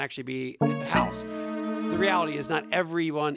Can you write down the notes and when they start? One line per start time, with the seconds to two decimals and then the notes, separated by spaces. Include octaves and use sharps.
0.61 D3 A#3 C#5
0.95 B1 A3 D#4 D#5 B5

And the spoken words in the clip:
actually be at the house. The reality is, not everyone